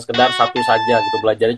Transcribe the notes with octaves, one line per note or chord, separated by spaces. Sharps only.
F#4
A5